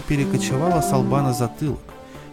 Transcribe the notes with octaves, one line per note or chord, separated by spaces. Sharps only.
G3
A2
C4
F4
G3
A2
D3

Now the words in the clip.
перекочевала с лба на затылок.